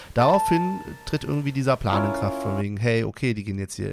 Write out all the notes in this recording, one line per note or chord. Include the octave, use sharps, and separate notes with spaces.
A#4 A5
C#4 E4 F4 A#4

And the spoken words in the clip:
Daraufhin tritt irgendwie dieser Plan in Kraft von wegen, hey, okay, die gehen jetzt hier